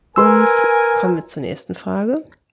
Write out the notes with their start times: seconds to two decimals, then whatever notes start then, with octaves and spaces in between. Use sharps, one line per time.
0.16 A#4 B4 G#5 C6 E6